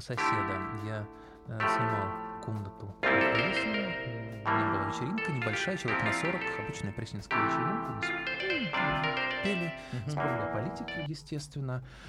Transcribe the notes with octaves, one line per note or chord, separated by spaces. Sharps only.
D3 A3 E4 G4
A2 F3 A3 G4
C2 A#2 G3 C4 E4 F4
A4
A#4
C5
C5
A#4
A2 E3 G3 A#3
A4
F4
G4
A#2 F3 C4 E4 G4
F4
G4
A4
C3 E3 A3 G4
F4
C5
D5
C5
C3 G3 D4 F4 D5
A#4
C5
D5
E5
E2 E3 A#3
D5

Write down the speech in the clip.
соседа. Я э, снимал комнату на Пресне. У меня была вечеринка небольшая, человек на 40, обычная пресненская вечеринка. Мы пели, угу. спорили о политике, естественно.